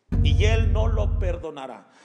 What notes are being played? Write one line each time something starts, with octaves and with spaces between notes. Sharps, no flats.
F#1 D#2